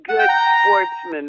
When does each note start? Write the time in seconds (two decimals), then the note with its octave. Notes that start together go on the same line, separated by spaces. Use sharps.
0.09 F#5
0.19 G5
0.29 A#5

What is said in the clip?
good sportsmen